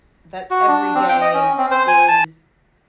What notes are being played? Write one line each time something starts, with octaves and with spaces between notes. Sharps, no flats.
F#4
D4
C4
G5
D#5
C#4
C4
C5
G#5
A5